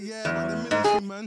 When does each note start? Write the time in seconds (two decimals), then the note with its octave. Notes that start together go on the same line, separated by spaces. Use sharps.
0.25 E2
0.71 G#2
0.84 G#4